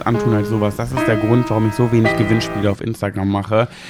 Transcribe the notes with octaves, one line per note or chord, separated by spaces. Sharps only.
G#3
D#4 E4
A1 G4 D#5 B6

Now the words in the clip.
antun als sowas. Das ist der Grund, warum ich so wenig Gewinnspiele auf Instagram mache.